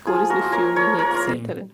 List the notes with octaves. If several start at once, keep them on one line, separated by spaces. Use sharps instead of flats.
F3 F4 G#4
F#4 A#4
A#3 F4
A#4 C#5
F3 A#4 C#5
A#4 C#5
A#3 F4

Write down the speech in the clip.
cores do filme e etc.